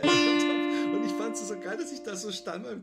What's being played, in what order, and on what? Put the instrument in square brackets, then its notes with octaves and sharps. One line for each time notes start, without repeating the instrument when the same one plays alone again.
[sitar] D4 F4